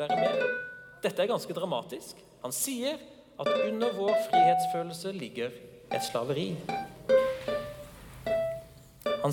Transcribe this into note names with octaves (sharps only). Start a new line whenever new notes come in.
F#5
E5
D5
C5
B4
D5
C5
D5
E5
F#5
G5
G5
C5
D5
E5
D5